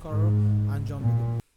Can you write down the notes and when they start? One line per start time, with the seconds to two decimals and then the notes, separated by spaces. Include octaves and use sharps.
0.11 G#2
0.99 A#2